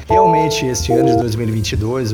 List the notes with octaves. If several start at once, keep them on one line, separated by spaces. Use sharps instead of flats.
A4 E5 A5
E4 G4 A#4 F5